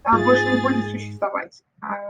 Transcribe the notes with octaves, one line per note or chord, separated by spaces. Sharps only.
G#2 G#3 F4 G#4 A6